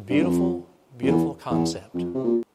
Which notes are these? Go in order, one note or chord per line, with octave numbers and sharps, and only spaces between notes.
G2
F2
F2
E2
E2
F2
C3
A#2